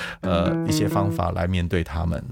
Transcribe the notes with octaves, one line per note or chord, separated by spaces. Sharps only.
F#2
E3
D#3
E3